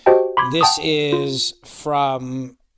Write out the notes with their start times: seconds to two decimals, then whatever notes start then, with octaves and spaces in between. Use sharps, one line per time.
0.06 F#4 G4 C5 D#5 G5 A5
0.37 B5 C6 D6 G#6
0.61 F#5 G5 A5 C#6 D#6
1.13 F4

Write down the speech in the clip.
This is from